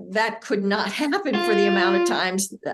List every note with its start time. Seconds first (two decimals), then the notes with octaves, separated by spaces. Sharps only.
1.35 F4